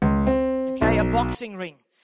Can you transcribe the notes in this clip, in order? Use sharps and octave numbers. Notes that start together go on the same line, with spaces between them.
C#2
C4
B1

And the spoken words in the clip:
Okay, a boxing ring.